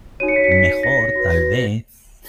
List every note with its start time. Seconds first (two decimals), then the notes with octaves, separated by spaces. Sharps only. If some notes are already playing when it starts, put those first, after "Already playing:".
0.20 D#4 F#4 C#5 D#7
0.28 C#7
0.36 B6
0.44 C#7
0.52 B6
0.83 A#6
1.15 F#4 B4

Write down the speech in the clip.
mejor, tal vez,